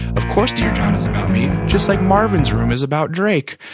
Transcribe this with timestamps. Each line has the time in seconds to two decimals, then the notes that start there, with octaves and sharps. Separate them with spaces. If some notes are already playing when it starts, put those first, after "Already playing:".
Already playing: A#1
0.16 A#2
0.39 A#2
0.61 A#1
0.82 G#1 E3 G#3
1.04 G#1
1.16 E3
1.27 F#2 F#3
1.43 E3
1.49 G#1
1.71 G#1
1.93 G#1
2.16 G#2
2.38 A#1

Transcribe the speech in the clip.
Of course, Dear John is about me, just like Marvin's Room is about Drake.